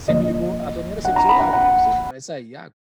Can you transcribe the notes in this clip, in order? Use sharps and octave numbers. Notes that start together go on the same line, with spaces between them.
A#2 F3 D#5
F#5
A#5
B5
F#5
F#5